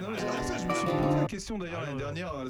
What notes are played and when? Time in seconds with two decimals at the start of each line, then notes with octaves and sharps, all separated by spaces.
0.18 B2 G#3
0.37 D4
0.70 E4 F#4 B4 D5
0.86 D3 F3 G3 D4 D#4
1.03 F3